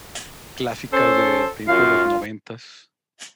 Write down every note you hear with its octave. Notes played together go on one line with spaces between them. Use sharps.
C#4 A4 C5
F#2 F4 F5